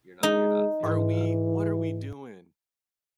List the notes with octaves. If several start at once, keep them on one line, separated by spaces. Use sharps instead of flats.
G#3 D#4
G#2 E3